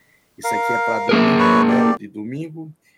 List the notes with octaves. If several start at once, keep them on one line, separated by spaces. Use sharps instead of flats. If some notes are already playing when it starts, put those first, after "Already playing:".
A#4 F5
A#3 G#4 A#4
B4 C#5 C#6
G4 D5